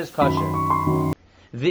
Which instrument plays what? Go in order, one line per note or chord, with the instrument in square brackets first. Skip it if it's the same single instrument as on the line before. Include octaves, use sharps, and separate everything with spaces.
[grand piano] F#2 D#3 F#3 B5
C6
C#6
C6
F#2 D#3 F#3